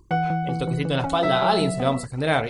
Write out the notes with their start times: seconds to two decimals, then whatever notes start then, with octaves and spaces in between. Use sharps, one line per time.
0.11 E3 F#5
0.30 E3
0.49 E3
0.68 E3
0.85 E3
1.04 C#4
1.23 F#3 E5
1.42 F#3
1.61 F#3
1.80 B3